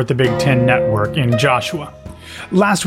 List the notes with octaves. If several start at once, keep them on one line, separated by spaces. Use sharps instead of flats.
D2 F3
D#5